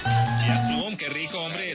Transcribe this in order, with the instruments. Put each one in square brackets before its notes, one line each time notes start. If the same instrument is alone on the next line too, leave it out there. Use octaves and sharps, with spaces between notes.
[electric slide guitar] A#2 G5
A#2 G#5
A#3 F#5